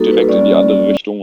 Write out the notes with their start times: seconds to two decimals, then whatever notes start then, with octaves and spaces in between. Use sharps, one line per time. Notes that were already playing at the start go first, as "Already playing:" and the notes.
Already playing: G3 A#3 D#4 F#4 A4
0.11 B4
0.29 G3 A#3 C#4 D5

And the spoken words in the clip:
direkt in die andere Richtung